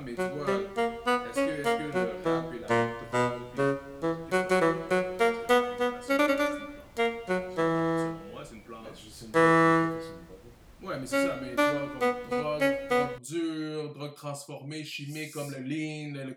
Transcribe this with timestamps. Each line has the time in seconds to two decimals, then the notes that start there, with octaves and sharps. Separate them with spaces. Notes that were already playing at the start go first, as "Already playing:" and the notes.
0.18 F#3
0.47 G3
0.77 A#3
1.06 B3
1.36 C#4
1.65 A#3
1.94 F#3
2.25 E3
2.70 A#2
3.13 B2
3.58 C#3
4.02 E3
4.32 F#3
4.50 F#3
4.61 E3
4.91 F#3
5.20 A#3
5.50 B3
5.79 B3
6.09 C#4
6.19 D4
6.28 C#4
6.39 D4
6.98 A#3
7.29 F#3
7.57 E3
9.35 E3
11.12 C#4
11.58 D4
12.01 B3
12.31 B3
12.61 C#4
12.91 B3